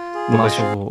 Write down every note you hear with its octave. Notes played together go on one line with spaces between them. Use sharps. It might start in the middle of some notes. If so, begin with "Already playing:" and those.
Already playing: F4
G#4
C#5
D#5
C4 F5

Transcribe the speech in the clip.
масово...